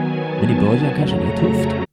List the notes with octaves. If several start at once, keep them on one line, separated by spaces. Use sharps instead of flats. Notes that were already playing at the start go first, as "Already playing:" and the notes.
Already playing: D#3 F#3 B3 G#5
A5
F2 C#3 F#3 A3 C#4 A#5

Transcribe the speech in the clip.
Men i början kanske det är tufft.